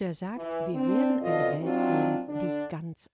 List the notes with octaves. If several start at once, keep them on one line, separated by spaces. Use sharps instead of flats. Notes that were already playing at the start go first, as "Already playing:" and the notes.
E3
C4 D4
F2 B2 F4 A4 D5 D#5
F#3 C4 D4 D#4 F4 F#4
D3 D4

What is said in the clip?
er sagt, wir werden eine Welt sehen, die ganz